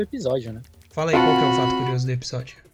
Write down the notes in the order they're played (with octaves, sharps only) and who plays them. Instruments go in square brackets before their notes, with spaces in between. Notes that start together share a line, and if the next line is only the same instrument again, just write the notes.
[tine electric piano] C4 [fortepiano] F4 F#5 A5 [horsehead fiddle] F#4 [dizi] B5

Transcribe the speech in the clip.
episódio, né? Fala aí, qual que é o fato curioso do episódio?